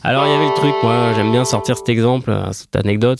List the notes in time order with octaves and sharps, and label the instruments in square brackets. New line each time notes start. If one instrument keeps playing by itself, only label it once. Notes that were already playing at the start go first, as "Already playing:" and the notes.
[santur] G3 [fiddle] A3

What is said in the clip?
Alors il y avait le truc, moi j'aime bien sortir cet exemple, euh, cette anecdote,